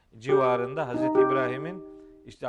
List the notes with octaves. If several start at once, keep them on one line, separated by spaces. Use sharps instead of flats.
G4
D#4
G4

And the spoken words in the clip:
civarında Hazreti İbrahim'in işte